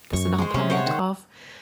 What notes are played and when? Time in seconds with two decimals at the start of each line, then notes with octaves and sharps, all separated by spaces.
0.13 F#2 C#6
0.38 G#3 C5
0.54 C3 C#4
0.70 C5 C#5 F#5
0.86 D#3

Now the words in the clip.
Das sind noch ein paar mehr drauf.